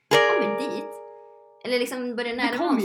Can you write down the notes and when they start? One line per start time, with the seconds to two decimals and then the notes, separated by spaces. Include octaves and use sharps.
0.11 G#4 A#4 D5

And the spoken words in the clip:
Kommer dit. Eller liksom börjar Vi närma kom oss.